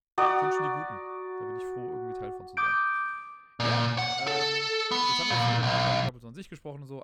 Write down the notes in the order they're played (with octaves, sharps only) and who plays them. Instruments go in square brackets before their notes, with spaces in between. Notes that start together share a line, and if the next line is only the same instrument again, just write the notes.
[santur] F#4 D5 A#5 D#6
[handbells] D6 D#6 G6 D7
[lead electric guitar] A#2
F#5
A4
B3
A#2
B1